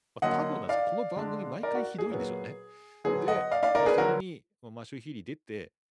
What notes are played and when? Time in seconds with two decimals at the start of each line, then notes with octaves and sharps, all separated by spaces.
0.22 D3 F#3 A#3 D#5 F#5
0.69 D5 F5
1.16 D3 G#3 D4
1.63 A#4 D5
1.75 F#4
1.98 G#4
2.10 A#2 F#3 B3
3.04 D3 F#3 B3 G#4
3.28 D#5 F#5
3.51 D5 F5
3.63 D5 F5
3.75 A#4 D5
3.86 G#4 B4
3.98 D3 F#3 F#4 A#4